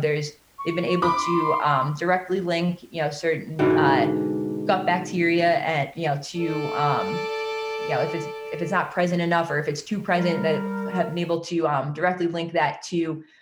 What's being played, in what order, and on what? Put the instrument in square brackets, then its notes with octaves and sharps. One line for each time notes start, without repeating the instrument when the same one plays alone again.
[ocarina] C#6
[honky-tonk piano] B5 D6
[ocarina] C6
[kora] G#2 B2 D3 E3
[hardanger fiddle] A4 D5
[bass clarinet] G3 [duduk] A#4